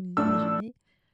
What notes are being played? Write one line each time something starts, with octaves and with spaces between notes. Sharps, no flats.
A2 A3 D4 E6